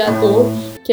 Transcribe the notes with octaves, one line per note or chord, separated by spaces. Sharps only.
A2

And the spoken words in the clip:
ator, que